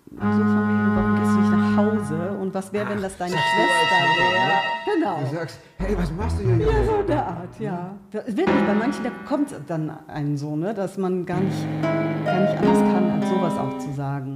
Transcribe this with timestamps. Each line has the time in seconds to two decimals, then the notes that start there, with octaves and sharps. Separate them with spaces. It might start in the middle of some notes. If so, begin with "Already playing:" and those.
0.18 G#2 G#3
3.34 E5 A#5
5.80 F#1
6.20 E2
6.45 A#2
6.64 A1
6.88 G#2
7.08 B2
8.47 G#2 E3 F#3 G3
11.33 A2 D#3
11.83 G#3 E4
12.26 D#5 F5
12.63 D3 G#3 C4 C#4 A#5
13.22 G3